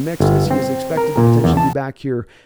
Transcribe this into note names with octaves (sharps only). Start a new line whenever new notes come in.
G1
C4
A#4
A#2
E2
A5